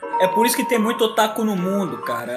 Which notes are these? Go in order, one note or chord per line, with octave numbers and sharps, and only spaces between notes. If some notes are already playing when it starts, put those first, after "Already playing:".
D#4 G4 A#4 C#5 B5
A#5
B5
C#6
F#4 A4 C5 C6
E6
E4 G4 A#4 E6
D#6
D6
C6